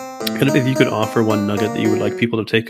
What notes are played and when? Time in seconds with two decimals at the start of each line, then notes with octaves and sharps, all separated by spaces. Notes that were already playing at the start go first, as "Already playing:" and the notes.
Already playing: C4
0.21 A2
0.48 D#4
0.76 D#4
1.03 C4
1.30 D4
1.57 A#3
1.85 F#3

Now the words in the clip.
kind of if you could offer one nugget that you would like people to take